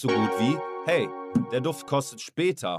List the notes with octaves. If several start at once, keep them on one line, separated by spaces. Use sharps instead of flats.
C#4 F#4 A#4 G5 C#6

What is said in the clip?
so gut wie, hey, der Duft kostet später